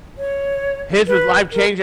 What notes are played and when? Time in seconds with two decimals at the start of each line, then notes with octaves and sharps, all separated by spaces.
0.18 C#5
1.07 B4
1.52 A#4